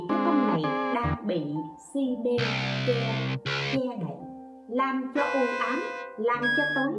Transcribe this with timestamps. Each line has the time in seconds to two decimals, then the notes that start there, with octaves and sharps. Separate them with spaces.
0.09 G#3 C4 D4
0.64 C4 G#4 D5
1.03 E2 D3
2.38 C2
3.46 C#2
5.16 B4 C5
6.42 G#6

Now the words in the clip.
cái tâm này đang bị si mê, che che đậy, làm cho u ám, làm cho tối